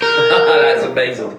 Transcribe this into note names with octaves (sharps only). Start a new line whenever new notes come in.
A#4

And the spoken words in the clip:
That's amazing.